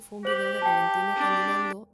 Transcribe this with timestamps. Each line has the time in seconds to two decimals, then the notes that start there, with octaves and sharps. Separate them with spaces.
0.25 G4 C5 F#7
0.62 G5 A5
1.16 D4